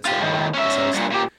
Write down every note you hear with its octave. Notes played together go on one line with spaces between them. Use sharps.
F4 G4
A2 D#3
C#4 E5
G2 A#2
A#2 G4